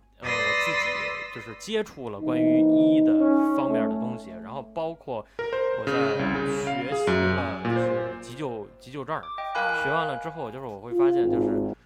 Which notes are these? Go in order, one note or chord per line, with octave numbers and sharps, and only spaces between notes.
B4 D5 C6 D#6 E6 A#6
C3 E3 A#3 D#4
C#4
A3
A#4
C5
C#3
C2
C#3
F5
G#4
F#2
G#5
A#2
C5
D6
D#5 G5 D7
A#4 F5 G#5 B5 F#6
F4
G#1